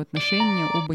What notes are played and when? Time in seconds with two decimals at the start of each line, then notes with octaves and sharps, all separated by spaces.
0.17 D5
0.40 A#5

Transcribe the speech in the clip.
отношения, оба